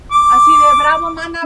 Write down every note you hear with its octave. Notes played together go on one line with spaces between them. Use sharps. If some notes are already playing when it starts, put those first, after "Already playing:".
D6